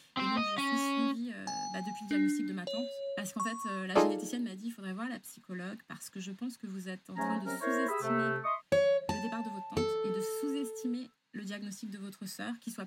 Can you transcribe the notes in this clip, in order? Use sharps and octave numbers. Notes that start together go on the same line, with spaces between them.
C4 C5
D#5
C#4
G#5
D4
C#5
C#6
D#4 F4 G#4 A4 D5
G#2 F#3 A3 C#4 G#5 A#5
C3 F#3 C4 C#4 A#4
E4 A#4 C5 C#5
G4 G#4 E5 B5 D#6 E6
C3 A3
D#5 E5 C6 C#6 D#6
C#5
A5
A4